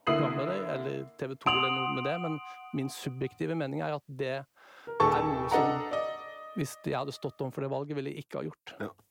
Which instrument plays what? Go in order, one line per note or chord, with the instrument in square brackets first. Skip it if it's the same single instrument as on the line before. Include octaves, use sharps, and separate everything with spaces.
[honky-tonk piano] D3 A#3 E4 D#6 C7 F#7
[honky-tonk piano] F#5 C6 D#6 [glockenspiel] D7 F7 F#7
[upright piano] A#4
D#1 D#2 G#4 A4 A5 C#6
D4 A4 D#5 F#5 A#5
D5 D#5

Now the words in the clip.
programleder, eller TV 2 eller noe med det, men min subjektive mening er at det er noe som hvis jeg hadde stått overfor det valget, ville jeg ikke ha gjort.